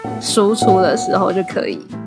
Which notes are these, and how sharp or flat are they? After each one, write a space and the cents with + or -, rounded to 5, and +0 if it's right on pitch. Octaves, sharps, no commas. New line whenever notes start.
F#5 +35
F#5 +15